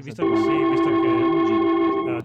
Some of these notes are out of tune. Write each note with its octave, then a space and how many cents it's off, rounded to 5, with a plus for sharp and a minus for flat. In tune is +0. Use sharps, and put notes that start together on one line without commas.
E4 +20 G4 +0 C#6 -40